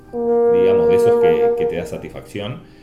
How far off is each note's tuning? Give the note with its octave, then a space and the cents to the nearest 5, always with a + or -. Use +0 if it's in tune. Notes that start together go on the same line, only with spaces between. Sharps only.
A#3 +15